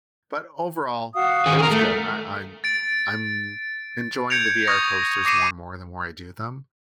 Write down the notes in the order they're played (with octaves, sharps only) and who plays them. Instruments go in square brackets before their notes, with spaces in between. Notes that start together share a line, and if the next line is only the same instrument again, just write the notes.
[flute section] F#4 F5 D#6
[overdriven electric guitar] D#3 G#4
G#4 A#4
A3
[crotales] A6 D7
G6 G#6 C#7 D7 F7
C#6 D#6 G#6 A#6
D6 A#6 C7 C#7 D#7 E7